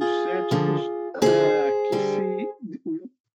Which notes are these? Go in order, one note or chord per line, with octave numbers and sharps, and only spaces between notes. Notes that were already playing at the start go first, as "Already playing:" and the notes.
Already playing: F4 G#4
D3 F3
D3 F3 G#4 C5
D3 G3